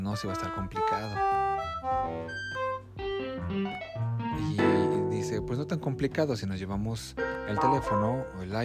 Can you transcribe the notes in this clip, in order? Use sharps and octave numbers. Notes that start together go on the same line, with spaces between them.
D5
E4
A4
G#5
G4
E5
C4
E2
G6
C5
G4
C4
F2
G3
F#5
E5
A#2
A#3
D#3
D#3 B3 E4 F#4 A4
C4 A#4 G6
D#3 D#4 E4
E4 C5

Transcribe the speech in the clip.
no, se va a estar complicado. Y dice, pues no tan complicado si nos llevamos el teléfono o el